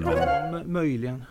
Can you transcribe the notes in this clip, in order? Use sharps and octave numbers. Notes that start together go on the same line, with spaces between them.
F4
B4
C#5
F#5
F5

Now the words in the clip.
Ja, men, möjligen.